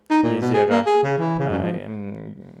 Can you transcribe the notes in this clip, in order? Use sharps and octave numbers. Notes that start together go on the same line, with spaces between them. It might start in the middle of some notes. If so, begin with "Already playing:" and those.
D#4
A#2
B2
G#4
A#3
G#4
C#3
E3
C#3
F#2
F3